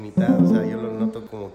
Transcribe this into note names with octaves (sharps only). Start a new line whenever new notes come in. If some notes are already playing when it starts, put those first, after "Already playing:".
F#3
C4
F3
A3